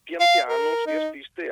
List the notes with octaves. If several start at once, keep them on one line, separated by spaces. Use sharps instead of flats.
F5
A#4
D#4